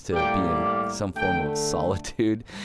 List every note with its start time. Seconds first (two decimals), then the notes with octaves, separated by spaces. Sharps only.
0.12 A2 G3 A#3 G5
1.16 D3 A3 G5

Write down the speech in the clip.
to be in some form of solitude,